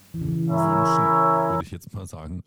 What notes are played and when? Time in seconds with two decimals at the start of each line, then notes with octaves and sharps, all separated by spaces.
0.14 E3
0.21 C#3
0.29 E3
0.49 C#4 E4 A#4 C#5 E5